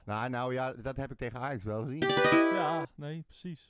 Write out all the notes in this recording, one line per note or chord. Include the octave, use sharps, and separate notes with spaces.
G4
D5
B4
D#5
E4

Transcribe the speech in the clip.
Nou, nou ja, dat heb ik tegen Ajax wel gezien. Ja, nee, precies.